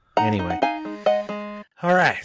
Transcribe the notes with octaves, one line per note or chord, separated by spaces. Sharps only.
D#4 F#5 A#5
D#4
F#5
D#4 F5 G#5
G#3
G#3 D#5 F#5
G#3